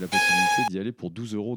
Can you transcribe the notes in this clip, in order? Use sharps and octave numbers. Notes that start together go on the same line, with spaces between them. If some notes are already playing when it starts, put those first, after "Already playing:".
G#5